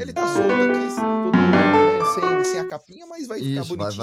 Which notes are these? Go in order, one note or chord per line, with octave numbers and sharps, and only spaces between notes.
F4
G3
B3
G4
A3
F#2
G2
A4
D6
F#4